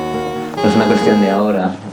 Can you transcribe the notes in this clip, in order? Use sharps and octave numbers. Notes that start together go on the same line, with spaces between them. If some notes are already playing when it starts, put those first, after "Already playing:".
Already playing: D#2 F#4
A#3
D#3
F#3 G#4
D#2
A#3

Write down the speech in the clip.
no es una cuestión de ahora,